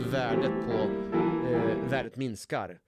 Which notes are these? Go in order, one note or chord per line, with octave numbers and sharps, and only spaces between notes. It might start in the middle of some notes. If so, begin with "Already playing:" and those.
Already playing: D3 F3 C4 G4
E3 A3 C4 G4
G3 A#3 E4
E3 A#3 E4 A4
E3 G3 A#3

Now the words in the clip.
värdet på eh, värdet minskar.